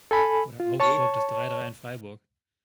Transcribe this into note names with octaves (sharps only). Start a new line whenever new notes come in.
A4 G#5 B5
F4
C#5 A5 C#6